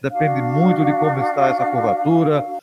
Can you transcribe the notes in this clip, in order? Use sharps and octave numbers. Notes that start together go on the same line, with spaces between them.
D4 F#4 F5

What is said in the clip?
Depende muito de como está essa curvatura,